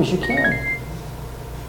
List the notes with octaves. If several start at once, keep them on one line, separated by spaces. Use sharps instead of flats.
A#6
C#7
A#6
G#6
C7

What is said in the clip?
as you can.